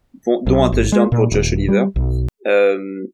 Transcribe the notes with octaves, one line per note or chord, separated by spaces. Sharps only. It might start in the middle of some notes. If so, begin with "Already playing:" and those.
B1
G1
G#3
A#2
D#1
G3
B1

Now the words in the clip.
dont un touchdown pour Josh Oliver. Euh,